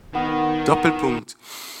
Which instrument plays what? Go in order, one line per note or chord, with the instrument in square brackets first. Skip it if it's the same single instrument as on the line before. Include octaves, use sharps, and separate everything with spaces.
[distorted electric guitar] D#3 [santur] B3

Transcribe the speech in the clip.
Doppelpunkt,